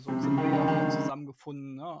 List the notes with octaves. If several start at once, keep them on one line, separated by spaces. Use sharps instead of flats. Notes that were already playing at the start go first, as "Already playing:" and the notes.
C3
C#3
D#3
D3
D#3
D#3